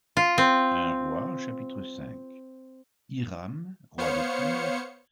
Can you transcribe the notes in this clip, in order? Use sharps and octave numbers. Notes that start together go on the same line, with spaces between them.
F4
C4
B3 C5 C#5 F5 C#7